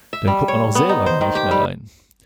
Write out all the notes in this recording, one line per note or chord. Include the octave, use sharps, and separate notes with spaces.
E5
G3
C#5
B3
D#4
C5
D#3
G4
G3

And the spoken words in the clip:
dann kommt man auch selber da nicht mehr rein.